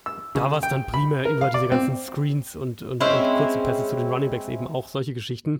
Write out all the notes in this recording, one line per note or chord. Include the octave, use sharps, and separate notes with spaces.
E6
C#3
G5
B5
A#4
F5
D5
C4
G#3 C4 C#4 E4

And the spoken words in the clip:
Da war es dann primär über diese ganzen Screens und, und, und kurze Pässe zu den Runningbacks eben auch solche Geschichten.